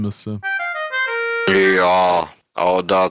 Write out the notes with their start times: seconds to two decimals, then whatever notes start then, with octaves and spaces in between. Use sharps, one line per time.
0.43 G5
0.59 F5
0.75 D#5
0.92 C5
1.08 A#4
1.63 G4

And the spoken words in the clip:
müsste. Ja, aber